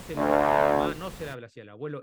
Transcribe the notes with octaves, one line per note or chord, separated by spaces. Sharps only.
D2